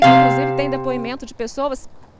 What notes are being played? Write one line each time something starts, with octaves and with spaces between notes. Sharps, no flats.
C3 F5